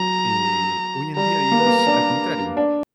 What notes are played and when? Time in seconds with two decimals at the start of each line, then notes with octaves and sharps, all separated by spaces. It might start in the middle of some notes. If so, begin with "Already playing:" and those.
Already playing: F#3 A#5
1.16 G3 A#5
1.52 A#3
1.59 B3
1.66 A#3
1.87 D4
2.57 D4